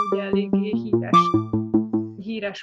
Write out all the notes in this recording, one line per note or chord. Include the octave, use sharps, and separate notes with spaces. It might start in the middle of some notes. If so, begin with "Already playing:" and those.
Already playing: D6
G3
G3
G3
A#2
A#2
F3 D6
A2
A2
A2
A2